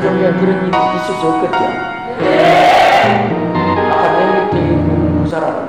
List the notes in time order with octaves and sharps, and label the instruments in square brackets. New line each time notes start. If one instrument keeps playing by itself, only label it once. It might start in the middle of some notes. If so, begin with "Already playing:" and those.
[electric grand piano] C3 E3 F#3
D#5 F#5 A#5 B5 C#6
F5 F#5 A#5 F6
E3 D#4 F#4
[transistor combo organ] A#2 G#3 G4
E3 F3 D#4 A#4
F#2 B3 D#4 A5 A#5 C6
G4 G#4 A#4 D#5 G#5
F2 A#2 D3 D#3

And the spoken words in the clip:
종교엔 그런 일이 있을 수 없겠죠? 네. 아까 내 밑에 있는 그 사람,